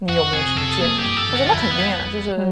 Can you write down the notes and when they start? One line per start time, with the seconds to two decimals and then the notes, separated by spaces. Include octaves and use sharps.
0.09 F2 F#4
0.33 C3 G#4
0.57 F2 A4
0.74 A4
0.81 A#3 G#4
0.99 G4
1.05 G2
1.17 A4
1.29 D3
1.35 F#4
1.47 F4
1.53 F2 E4
1.71 B3